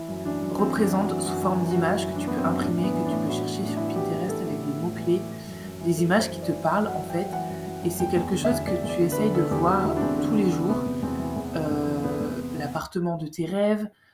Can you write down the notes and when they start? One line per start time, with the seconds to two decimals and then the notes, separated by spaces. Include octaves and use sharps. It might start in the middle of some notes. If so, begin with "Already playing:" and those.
Already playing: E3 E4
0.08 F#2
0.25 E3 D4
0.42 F#2
0.59 E3 C4
0.76 F#2 D4
0.93 E3
1.04 F#4
1.09 E3
1.26 F#2 F#4
1.43 E3
1.60 F#2
1.71 F#4
1.77 F#2
1.93 F#2 E4
2.10 E3
2.16 D4
2.27 E3 B3
2.38 C4
2.44 F#2
2.60 A2 D4
2.78 E3
2.84 B3
2.94 E3
3.05 D4
3.11 A2
3.28 A2 F#4
3.45 A2
3.63 A2 D4
3.77 E3 E4
3.86 F#4
3.96 E3 G4
4.13 E3
4.29 E3 A4
4.47 A2
4.63 A2
4.80 A2
4.97 E3
5.14 A2
5.30 E3
5.47 F#2
5.64 F#2
5.81 E3
5.97 E3 A4
6.15 F#2
6.20 C5
6.31 E3
6.42 D5
6.48 E3
6.65 F#2 E5
6.82 F#2
6.87 F#5
6.98 E3
7.10 G5
7.16 F#2
7.32 E3 F#5
7.49 F#2
7.66 E3
7.83 F#2
8.00 E2 G5
8.16 E2
8.33 D3
8.44 E5
8.50 E2
8.67 E2 D5
8.84 E2
8.89 D5
9.01 D3
9.12 B4
9.18 D3
9.35 D3 A4
9.51 E2 G4
9.67 D3 F#4
9.85 E2 E4
9.97 D4
10.01 E2 C4
10.19 D3
10.35 D3
10.53 D3
10.69 C3 B3
10.86 E2
11.03 E2 C4
11.19 E3
11.36 E2
11.54 C3
11.71 E2
11.87 E3
12.04 E2 B3
12.20 E2
12.37 C3
12.55 C3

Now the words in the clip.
représentes sous forme d'images que tu peux imprimer, que tu peux chercher sur Pinterest avec des mots-clés, des images qui te parlent en fait. Et c'est quelque chose que tu essayes de voir tous les jours. Euh, l'appartement de tes rêves.